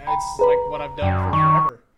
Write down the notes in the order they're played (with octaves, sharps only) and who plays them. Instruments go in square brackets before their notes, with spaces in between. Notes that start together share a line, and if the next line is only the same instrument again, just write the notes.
[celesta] G5 A#5 B5
[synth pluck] G#4 B4 B5 [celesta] A#5
[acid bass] F#2 [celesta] D5 G5
[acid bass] D#3 [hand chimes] C#6